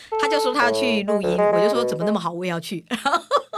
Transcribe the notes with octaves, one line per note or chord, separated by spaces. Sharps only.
A4
A2
G#3
D2
G#3
G#3
B2
G#3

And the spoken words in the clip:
他就说他要去录音，我就说怎么那么好，我也要去， 然后